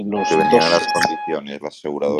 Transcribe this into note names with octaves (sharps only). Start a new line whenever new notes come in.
G#5